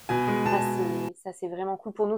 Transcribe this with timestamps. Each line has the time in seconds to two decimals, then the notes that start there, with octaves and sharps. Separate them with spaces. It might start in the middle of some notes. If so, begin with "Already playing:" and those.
0.09 B2 G#5
0.28 G#3
0.45 B2 A5